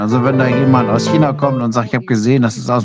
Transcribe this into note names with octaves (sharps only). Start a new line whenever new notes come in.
A2 F#4 A4
G4 B4
D5
E3 A3 A4 C5
B4 D5
A2
A4
G4 B4
E3 A3
A4 C5
D3
C5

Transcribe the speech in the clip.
Also wenn da jemand aus China kommt und sagt, ich habe gesehen, das ist aus